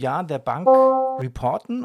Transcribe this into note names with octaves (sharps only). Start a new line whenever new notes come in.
C4